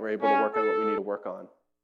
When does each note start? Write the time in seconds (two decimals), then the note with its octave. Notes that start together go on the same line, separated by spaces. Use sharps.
0.22 C#4
0.53 A4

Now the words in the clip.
We're able to work on what we need to work on.